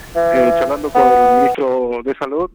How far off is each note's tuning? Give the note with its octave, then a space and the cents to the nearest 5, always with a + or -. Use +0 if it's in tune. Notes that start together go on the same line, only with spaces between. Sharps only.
E3 +35
B3 +0